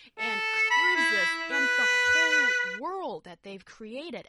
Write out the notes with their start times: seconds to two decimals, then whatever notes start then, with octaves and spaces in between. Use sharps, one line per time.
0.19 A4
0.71 B5
0.96 E4
1.52 B4